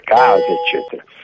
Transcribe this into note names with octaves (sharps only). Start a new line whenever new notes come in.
B4 G#5